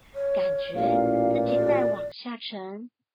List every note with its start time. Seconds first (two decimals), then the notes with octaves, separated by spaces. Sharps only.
0.15 C#5
0.75 A1 A#2 F5
1.48 D5